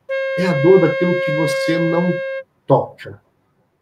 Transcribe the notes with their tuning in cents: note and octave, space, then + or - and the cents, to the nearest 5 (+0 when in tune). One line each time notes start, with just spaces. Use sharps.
C5 +45